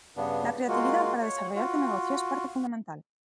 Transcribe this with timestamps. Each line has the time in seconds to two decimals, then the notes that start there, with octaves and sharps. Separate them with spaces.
0.17 G2 C#3 B3 D4
0.68 G#3 A#3 F4 F#4
1.22 C#5
1.55 F4 F#4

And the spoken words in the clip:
La creatividad para desarrollar tu negocio es parte fundamental.